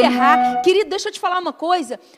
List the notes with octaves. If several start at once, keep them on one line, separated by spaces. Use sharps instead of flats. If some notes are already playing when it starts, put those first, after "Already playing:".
Already playing: B3
F#5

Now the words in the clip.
errar. Querido, deixa eu te falar uma coisa.